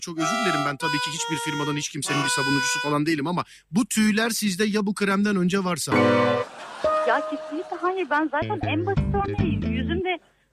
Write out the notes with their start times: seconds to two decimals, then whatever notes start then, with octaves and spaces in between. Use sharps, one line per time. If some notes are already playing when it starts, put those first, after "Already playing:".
0.19 G4 E5 F5
0.81 B4
1.18 A#4
2.07 E3 G3 F#4
2.23 B4
5.92 G#2 B2 B4 C5 D5 C#7
6.84 D#5
8.42 A2
8.63 G#2
8.96 G1 C#2 G3
9.24 F2 G#2
9.38 G#1 G2 A3
9.62 E2 F3 A3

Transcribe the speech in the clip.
Çok özür dilerim ben tabii ki hiçbir firmadan hiç kimsenin bir savunucusu falan değilim ama bu tüyler sizde ya bu kremden önce varsa Ya kesinlikle hayır ben zaten en basit örneği yüzümde